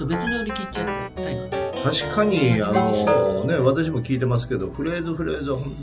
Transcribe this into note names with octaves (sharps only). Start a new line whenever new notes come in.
F2
G#5
C4
G#2
G3
F#3
C#4 G4 A4
E3 B3 C4
A#2 D3 A#4
F4
F#4 G4 C#5 F#5 G5 E6
A4 B4 C5 D5 A#5